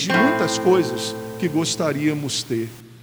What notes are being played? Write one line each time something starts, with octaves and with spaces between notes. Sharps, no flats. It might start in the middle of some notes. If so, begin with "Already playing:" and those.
A2 C4